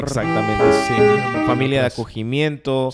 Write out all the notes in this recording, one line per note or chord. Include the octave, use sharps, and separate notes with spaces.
E3 G4
G#3 C#4 E4
G#3
D#4